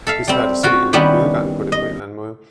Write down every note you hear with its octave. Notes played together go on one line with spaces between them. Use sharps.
A4 E5 F5
G3 C4
F4 F#4 G5
D#3 G3 B3 C#4 E4 G4
D#5